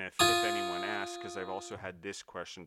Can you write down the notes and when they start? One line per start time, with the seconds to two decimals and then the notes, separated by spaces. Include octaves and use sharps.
0.19 F4 G#5 D#6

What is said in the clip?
if, if anyone asks, because I've also had this question,